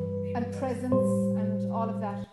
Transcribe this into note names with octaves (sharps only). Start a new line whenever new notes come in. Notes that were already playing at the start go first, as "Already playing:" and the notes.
Already playing: G2 E3 G3 B4
A2 G3 C5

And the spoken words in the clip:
Maybe And presence and all of that.